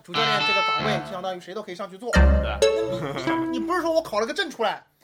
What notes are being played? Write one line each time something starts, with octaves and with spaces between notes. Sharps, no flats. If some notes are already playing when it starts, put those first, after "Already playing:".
D3
A4
D2
C#2 F#3 C5 D5 D#5 F6
A4 C#5 E6
E4